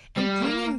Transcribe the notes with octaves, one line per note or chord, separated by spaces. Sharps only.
G3
A#3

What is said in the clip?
and bringing